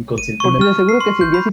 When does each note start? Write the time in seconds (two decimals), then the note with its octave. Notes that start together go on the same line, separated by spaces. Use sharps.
0.18 D#7
0.40 C#6
0.61 F6
0.89 C7
1.01 C6
1.21 G6
1.34 B5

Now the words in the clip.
Inconscientemente. de seguro que si el Jesse